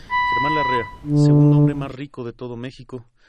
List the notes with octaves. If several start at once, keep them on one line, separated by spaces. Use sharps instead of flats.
B5
D3